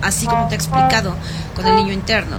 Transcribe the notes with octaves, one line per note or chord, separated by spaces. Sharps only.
A#3
C4
A4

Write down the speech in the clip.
así como te he explicado con el niño interno.